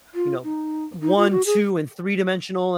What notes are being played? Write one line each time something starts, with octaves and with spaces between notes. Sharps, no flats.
F4
D#4
D#4
F4
F#4
G#4